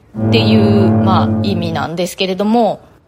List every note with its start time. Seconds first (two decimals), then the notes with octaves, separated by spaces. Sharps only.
0.16 G1 A2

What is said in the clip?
ていう、まあ、意味なんですけれども、